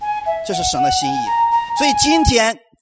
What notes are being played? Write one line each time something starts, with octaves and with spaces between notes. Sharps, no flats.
G#5
E5
F#5
F#5
G#5
A#5
A#5
G#5
G#5